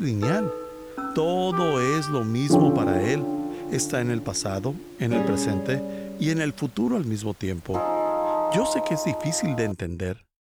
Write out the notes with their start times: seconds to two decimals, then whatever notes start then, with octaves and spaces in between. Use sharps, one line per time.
0.22 D#4 A4 B4
0.97 C#4 A#5 E6
1.52 G4
2.50 D3 F3 C#4 F4 A4 G5
5.11 G3 C#4 G#4
7.74 F3 D#4 G#4 A4